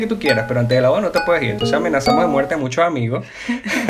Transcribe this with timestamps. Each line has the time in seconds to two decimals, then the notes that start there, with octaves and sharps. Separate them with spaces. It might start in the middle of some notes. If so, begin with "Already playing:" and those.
Already playing: A#3
0.26 G#5 F#6
0.71 D#5
1.16 G#5 F#6
1.49 G#3
1.61 A#3 G#4
2.06 A#3 F#5 D#6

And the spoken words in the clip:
que tú quieras, pero antes de la boda no te puedes ir. Entonces amenazamos de muerte a muchos amigos.